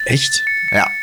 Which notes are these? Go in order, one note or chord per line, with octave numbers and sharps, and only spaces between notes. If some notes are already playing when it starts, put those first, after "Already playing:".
Already playing: A6
C#7
C#7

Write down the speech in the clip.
Echt? Ja.